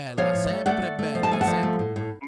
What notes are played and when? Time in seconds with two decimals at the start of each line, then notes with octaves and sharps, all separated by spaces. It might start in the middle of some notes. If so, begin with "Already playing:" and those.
0.18 F3 C#5 F5
0.34 A2
0.50 A3
0.66 A3 D5 F#5
0.82 A3
0.99 A3
1.15 F3
1.23 A5
1.32 A3 G#5
1.41 F#5 A5
1.47 F3
1.63 A3
1.79 A2
1.96 A2